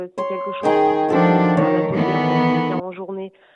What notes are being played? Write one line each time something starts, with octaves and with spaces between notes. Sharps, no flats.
C#5 C6
D#3 G#4 D#5 G5
F3 D4 F#4 A4 C5
D#3 C#5
D#3 E3 B3